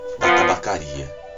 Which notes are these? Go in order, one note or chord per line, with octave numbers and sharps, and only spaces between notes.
F3 B3 F4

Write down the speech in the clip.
da tabacaria